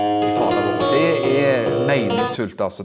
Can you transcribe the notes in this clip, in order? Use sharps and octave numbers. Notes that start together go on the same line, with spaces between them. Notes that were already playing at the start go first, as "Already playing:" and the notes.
Already playing: G#2
G#4
A#1
F4
A#1 C#4
A#1
C#2
A#3
B3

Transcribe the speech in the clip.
i Fader vår. Det er meningsfullt, altså.